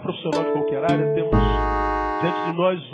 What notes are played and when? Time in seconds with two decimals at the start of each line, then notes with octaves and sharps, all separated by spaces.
0.32 D4 E4 A4
0.89 D3 A3
1.32 G#1 A#2 G#3 D#4 F#4 G#4